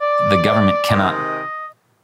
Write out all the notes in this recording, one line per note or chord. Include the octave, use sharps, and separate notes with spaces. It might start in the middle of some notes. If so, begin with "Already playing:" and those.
Already playing: D5
C3 D#3 G#3 D#5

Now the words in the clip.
the government cannot